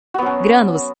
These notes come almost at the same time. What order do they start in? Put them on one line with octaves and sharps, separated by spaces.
F#4 B3 F#3 C#4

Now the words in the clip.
Grânulos.